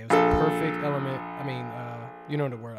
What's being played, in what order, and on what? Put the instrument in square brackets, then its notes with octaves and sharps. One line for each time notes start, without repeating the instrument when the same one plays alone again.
[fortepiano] A#1 A4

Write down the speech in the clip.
It was the perfect element. I mean, uh, you know the word.